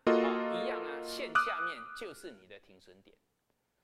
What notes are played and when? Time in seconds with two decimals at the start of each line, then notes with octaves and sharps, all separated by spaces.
0.07 A#3 F4 F#4 A4 D#5
1.35 D6 D#6 F6 F#6